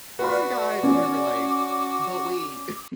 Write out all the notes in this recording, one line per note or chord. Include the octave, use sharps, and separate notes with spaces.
F#4 B4 D5 B5
C#4 D5 D6